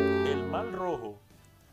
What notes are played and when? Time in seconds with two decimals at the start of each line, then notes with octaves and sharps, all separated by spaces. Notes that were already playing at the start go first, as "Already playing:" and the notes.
Already playing: F#2 F#3 A3 G4
0.33 F#4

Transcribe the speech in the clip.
el Mar Rojo